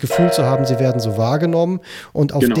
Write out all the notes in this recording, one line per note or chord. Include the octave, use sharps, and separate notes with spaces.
A#4 C#5 E5 F5 C6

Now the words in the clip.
Gefühl zu haben, sie werden so wahrgenommen und auf genau.